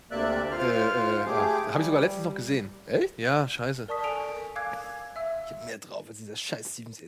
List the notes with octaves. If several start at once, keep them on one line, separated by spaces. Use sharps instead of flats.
D2 C3 A#3 D5 E5 F#6
F4 C5 F6
A3 G4 G#4 D6
G3
A#4 D5 A5 C#6 D#6 B6
A4 G#5 D7 F7
F5 G#5 D6 E6 F#6 G#6
E5 E6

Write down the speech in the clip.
Äh, äh, ach, habe ich sogar letztens noch gesehen. Echt? Ja, scheiße. Ich habe mehr drauf als dieser scheiß Steven Seagal.